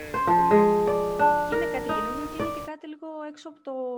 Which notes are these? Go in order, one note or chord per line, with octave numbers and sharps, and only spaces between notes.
C5
F3
G#3
D5
D4
A#4
D#4
D5